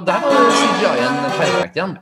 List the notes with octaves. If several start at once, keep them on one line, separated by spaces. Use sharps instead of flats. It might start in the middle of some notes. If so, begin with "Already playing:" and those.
E4
G#3 C#4
A#3 C#4 D5
B3
F#3
F3 A#4 D5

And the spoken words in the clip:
Der var CGI-en perfekt igjen.